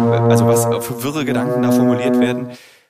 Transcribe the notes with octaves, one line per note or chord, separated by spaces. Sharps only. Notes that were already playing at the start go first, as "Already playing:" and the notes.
Already playing: A#2
B2